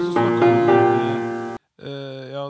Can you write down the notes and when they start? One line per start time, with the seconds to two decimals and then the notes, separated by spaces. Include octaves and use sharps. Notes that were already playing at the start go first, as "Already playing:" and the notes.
Already playing: F3
0.16 A#2
0.42 A#2 F4
0.68 A#2 G4